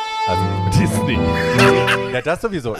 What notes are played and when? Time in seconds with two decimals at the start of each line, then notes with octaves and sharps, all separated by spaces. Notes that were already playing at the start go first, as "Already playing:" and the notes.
Already playing: A4
0.32 G2 F3
0.73 A2 F3 B4
1.14 E2 B2 G3
1.55 B2 G3